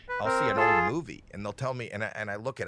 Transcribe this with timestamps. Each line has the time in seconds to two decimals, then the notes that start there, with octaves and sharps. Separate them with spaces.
0.09 B4
0.24 C4 A#4
0.56 F4 G#4 A4